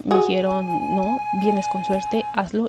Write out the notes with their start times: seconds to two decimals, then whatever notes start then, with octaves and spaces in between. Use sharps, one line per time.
0.11 F#4 G#4 G#5